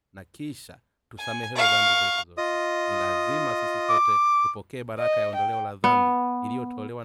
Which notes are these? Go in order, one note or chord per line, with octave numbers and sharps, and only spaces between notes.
G#5
F5 C#6
F4 D#5 D#6
D6
D#5
G5
B3